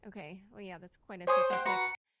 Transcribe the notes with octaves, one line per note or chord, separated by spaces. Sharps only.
C5 C#5 G#5 D#6
F#5 G5
F#4 B4 A#5 C#7